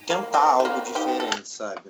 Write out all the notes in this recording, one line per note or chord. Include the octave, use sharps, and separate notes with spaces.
A#3
C4
A3
A#3
D#4 G4
A4